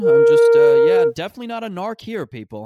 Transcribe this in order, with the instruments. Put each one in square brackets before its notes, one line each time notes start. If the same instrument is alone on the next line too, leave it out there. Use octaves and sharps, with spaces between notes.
[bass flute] A#4